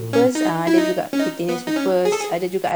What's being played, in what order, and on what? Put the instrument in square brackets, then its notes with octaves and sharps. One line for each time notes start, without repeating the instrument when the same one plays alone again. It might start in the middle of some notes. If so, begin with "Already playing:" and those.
[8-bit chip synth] C#4
D#4
E4
D#4
C#4
D#4
B3
D#4
C#4
G#4
A4
G#4